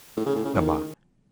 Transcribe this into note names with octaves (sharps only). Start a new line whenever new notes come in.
A2
C#3
A2
C#3
D#3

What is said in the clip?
那么